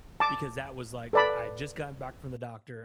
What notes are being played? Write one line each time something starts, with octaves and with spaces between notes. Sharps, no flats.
A5 D6
A4 B4 D5 A5 B5